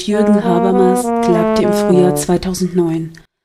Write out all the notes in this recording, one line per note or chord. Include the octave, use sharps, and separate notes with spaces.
G#3
A#3
B3
A#3
A3
G#3
D3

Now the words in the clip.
Jürgen Habermas klagte im Frühjahr 2009